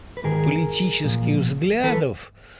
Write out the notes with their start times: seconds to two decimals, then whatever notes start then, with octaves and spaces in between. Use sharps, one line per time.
0.17 B4
0.23 G#2 D#3 G#4 A#4
1.04 A#2 F3
1.84 E3 A4 B4